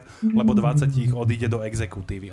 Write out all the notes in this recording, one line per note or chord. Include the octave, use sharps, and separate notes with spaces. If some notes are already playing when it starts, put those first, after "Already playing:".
A3
A3
A3
G#3
D3
D3
C#3
C3
B2
A2
A2